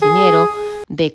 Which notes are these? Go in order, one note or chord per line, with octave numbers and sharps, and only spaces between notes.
G#4